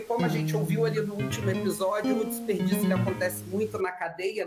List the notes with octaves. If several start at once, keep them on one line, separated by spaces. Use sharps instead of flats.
F3
D#3
C3
G#2
A#2
G#3
C4
A#3
F#3
G#3
F#3
A#2
G#2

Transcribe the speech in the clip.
como a gente ouviu ali no último episódio, o desperdício ele acontece muito na cadeia,